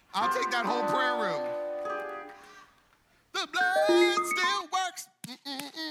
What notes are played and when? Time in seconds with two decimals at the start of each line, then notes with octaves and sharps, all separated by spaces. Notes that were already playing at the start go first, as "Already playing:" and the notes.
0.21 B3 F4 G4 C5
0.67 B3 D4
1.85 G4 G#4
3.61 G6
3.76 D#5
3.89 F4
4.01 C7
4.17 D#6
4.31 C#7
4.43 C6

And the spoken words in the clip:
I'll take that whole prayer room. The blood still works.